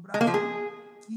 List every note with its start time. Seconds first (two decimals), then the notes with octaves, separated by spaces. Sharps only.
0.14 G#3
0.21 A#3
0.27 F3
0.34 G#4